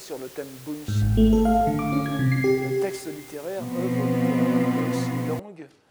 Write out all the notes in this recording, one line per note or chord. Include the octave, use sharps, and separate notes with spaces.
G#2
G#1
A3
A4
F5
D3
D6
C#4
G#6
C3
C7
G4
B2 F3 B3 C4